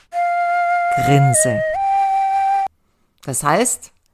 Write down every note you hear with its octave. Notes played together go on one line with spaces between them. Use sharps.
F5
D#5
G5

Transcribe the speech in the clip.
grinse. Das heißt,